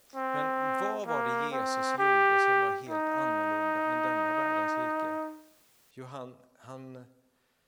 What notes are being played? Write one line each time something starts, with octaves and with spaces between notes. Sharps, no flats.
C4
A#3
C4
G4
D#4